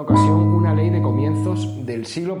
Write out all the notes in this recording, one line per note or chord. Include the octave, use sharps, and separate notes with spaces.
G#2 B5